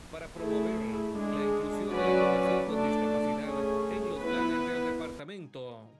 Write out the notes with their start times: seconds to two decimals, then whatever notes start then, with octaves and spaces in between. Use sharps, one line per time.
0.36 A3 E4 G#4
1.13 G#3 D4 G#4
1.89 F#3 C#4 F#4 B4 D5
2.65 A3 D4 A4 D5
3.42 A3 C#4 G#4
4.19 B3 E4 B4